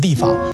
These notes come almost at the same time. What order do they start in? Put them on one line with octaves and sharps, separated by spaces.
B3 F4 C#5